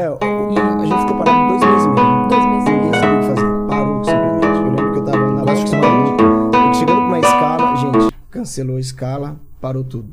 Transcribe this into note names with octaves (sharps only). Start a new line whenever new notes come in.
G#3
G#2
B3
B3
G#2 C#5
B3
B3
G#3
F#5
G#2 E5
G#2
G#3
E3
G#2 D5
G#2
G#2
G#3
E5
B3 D5
A2
B3
B3
B3 D5
B3
A2